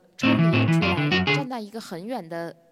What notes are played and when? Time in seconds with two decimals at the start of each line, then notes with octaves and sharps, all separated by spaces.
0.23 A2 C4
0.39 E3
0.53 A2 C4
0.68 E3
0.82 F#2 F4
0.97 D3
1.11 F#2 F#4
1.27 D3 G#4